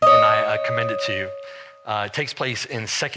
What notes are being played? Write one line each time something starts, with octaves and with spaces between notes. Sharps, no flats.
C#5 D#5